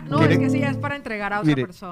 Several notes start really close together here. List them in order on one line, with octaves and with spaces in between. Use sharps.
D3 A2 A3 C4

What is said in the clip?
No, ¿Quiere- es que ese ya es para entregar a otra Mire, persona.